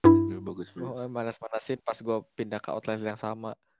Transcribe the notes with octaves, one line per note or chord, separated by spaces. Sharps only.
G2 E4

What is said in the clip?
Ya, bagus Oh, bagus. manas-manasin pas gue pindah ke outlet yang sama